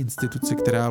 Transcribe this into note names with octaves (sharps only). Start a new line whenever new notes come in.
F#6
D4
B4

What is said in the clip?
instituce, která